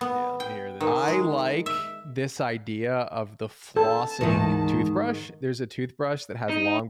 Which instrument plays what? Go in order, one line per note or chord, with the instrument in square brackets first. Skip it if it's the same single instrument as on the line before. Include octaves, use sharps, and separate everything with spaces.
[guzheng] B3
G5
D#3
G#3
E5
[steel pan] A4 [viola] A5
[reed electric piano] D2 E3 G#3 [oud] G#2 D#3
[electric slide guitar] D#4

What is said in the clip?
yeah. Let me hear this. I like this idea of the flossing toothbrush. There's a toothbrush that has long